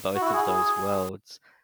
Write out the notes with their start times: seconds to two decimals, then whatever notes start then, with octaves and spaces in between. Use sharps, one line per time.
0.15 F#4
0.21 E4
0.27 F#4
0.33 G#4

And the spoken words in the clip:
both of those worlds